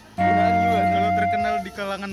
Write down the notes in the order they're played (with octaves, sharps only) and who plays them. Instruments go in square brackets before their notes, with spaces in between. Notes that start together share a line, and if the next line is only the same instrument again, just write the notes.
[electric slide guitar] F#2 D#4 [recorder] F5